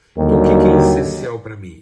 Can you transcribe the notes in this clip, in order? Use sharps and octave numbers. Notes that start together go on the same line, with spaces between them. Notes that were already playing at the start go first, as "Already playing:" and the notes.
D#2 D3 F#3 G3 G4